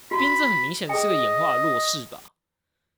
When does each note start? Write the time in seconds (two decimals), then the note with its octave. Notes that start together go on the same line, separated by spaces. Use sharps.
0.11 F#4 B5
0.89 G#4 D#5 G5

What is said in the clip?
毕竟这很明显是个演化的弱势吧。